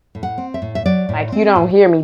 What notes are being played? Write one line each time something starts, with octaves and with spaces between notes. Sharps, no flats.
A2
F#5
C4
E5
A2
E5
F#3 D5
A2
C4
A2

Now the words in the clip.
Like you don't hear me.